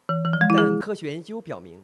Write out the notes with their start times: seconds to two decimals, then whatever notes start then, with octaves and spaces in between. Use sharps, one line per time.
0.09 E3
0.25 E3
0.33 F3
0.41 G#3
0.50 E4
0.58 G#4